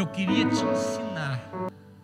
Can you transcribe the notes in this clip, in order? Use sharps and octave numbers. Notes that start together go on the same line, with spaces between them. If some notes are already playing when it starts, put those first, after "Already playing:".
Already playing: A3 C#4
B3 D#4
B3 D#4
A3 C#4
F#3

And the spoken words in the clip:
eu queria te ensinar